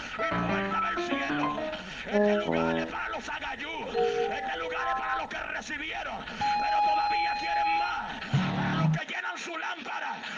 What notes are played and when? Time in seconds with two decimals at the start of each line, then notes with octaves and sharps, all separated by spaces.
0.19 E5
0.31 A#1
0.49 G3
0.71 E6
0.97 F4
1.11 C#4
1.29 D3
1.43 C6
1.57 D#4
2.13 G#3
2.46 E2
3.92 G#4 A#4 F#5
4.23 G5
4.54 B4
4.77 G5 C6 E6
6.41 G#5
8.34 D3 F#3